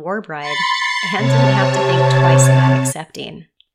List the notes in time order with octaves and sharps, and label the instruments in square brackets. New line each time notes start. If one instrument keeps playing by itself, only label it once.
[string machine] B5 C6 A6 C7 C#7
C3 C#5 A5